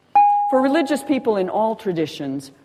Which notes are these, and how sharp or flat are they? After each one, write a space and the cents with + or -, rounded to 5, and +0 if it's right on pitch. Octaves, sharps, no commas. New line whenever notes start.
G#5 -20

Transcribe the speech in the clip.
For religious people in all traditions,